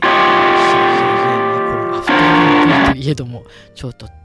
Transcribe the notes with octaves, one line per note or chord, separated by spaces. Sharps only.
F4 G4 C#5 D#5
D4 F4 F#4 A#4 C5 C#5
C#3 F#3 G3 A3 C#4